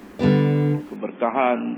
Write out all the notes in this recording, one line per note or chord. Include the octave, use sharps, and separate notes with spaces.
D3 G3 B3 D5